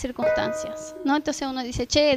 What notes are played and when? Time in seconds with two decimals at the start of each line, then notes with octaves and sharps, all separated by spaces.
0.22 D#4 B4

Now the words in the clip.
circunstancias, ¿no? Entonces uno dice, che,